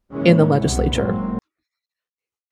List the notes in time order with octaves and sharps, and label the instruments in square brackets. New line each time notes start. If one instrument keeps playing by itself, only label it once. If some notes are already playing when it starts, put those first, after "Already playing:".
[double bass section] A2 C#3 E3 G#3 A#3 C#4
C2 F2 B2 B3
F#1 A2 F#3 G#3 A#3 C4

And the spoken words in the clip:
in the legislature.